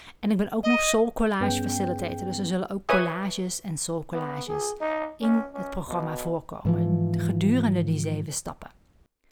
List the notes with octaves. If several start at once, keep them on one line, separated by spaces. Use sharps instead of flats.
D#5
G2 B3 C#4 G#4 G5
B4 C#5 E5 G#5 D#6
B3
G#4
D#4
C#4
C#4
B2
G#2 E3 F3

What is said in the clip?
En ik ben ook nog soul collage facilitator. Dus er zullen ook collages en soul collages in het programma voorkomen gedurende die zeven stappen.